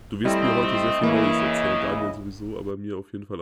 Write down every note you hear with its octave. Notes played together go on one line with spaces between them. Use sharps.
G3 A3 C4 E4 D#5
C#3 E3 A#3 E4